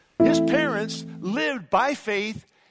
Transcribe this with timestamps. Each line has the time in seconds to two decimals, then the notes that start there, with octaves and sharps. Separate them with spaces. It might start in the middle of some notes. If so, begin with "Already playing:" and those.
0.20 E3 A3 C4 E4